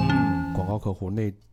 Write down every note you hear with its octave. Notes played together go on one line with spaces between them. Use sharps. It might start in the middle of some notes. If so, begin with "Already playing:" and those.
Already playing: E3 G#5
C#4